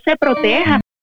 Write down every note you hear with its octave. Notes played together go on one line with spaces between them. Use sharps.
D5
D#4
E4
G#2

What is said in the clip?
se proteja,